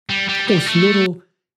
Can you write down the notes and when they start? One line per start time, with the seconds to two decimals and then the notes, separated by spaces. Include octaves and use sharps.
0.10 G3
0.29 G3
0.48 G3
0.66 A3